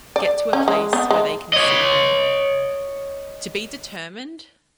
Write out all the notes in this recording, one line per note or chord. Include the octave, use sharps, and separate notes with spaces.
D5
C#4
G#3
B3
G#3
C#5 D#5